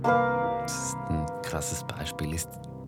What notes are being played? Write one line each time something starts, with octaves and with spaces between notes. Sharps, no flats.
A#3 A#4 B4 F5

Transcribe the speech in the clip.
Das ist ein krasses Beispiel. Ist